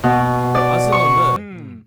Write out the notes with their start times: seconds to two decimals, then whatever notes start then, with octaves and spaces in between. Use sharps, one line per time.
0.04 B2
0.55 D5
0.92 C#6